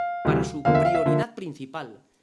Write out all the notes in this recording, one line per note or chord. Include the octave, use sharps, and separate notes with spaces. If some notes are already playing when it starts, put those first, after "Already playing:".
Already playing: F5
D2 C3 E3 G3
E2 D3 F3 A#3 F5
E5
F5
E5
D3 F3 A#3